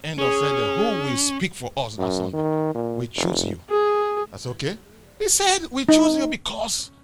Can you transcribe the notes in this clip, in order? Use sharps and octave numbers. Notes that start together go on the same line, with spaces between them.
C#4 G#4
F#2
D#3
A#2
F1
G#4
D#4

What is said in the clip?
end on Saturday, who will speak for us that Sunday? We choose you. That's okay. He said, We choose you because